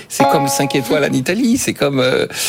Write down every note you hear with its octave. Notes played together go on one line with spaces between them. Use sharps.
C#4 F5